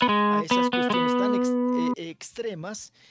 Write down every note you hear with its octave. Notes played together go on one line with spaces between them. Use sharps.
B3
G#3
B3
B3
G#3
B3